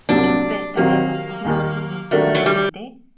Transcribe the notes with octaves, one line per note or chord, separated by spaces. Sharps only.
C2 C3 F#3 A#3 D4
D#3 F#3 A#3 C4 G4
D#2 D#3 G3
D#3 G3 A3 D4 F#4 A#4
F#3
G3